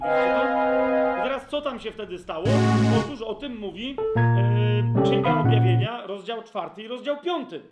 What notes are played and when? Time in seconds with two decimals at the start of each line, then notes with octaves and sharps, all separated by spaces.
0.01 C4 B4 D#5 F5 G#5
2.45 A2 C#3 G#3 F#4
3.98 A4
4.15 A#2 A#3 A#5 G#6
4.95 C3 G3 G#3 C#4 G4 A4
5.24 D#3 B3 F5 B5 D#6
5.44 A#2 C#3 F#5